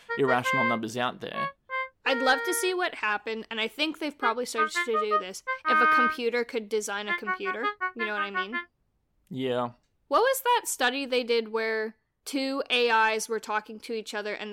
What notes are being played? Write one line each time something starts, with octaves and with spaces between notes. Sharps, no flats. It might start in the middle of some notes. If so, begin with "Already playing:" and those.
A#4
A#4
C5
C#5
C5
A#4
G#4
D#4
F4
D#5
D#5
C5
D#4
F4
F#4
F#4
G#4
F#4
F4
D#4
F#4
F4